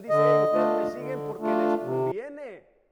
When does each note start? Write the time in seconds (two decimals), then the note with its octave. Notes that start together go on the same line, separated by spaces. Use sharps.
0.09 D3 D#5
0.53 A3 D4 F4
0.96 D3
1.40 A3 D4 F4
1.83 C3